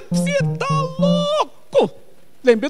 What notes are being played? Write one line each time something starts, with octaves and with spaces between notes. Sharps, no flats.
F3
D#3
D#3
F3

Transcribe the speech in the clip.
Você está louco. Lembrei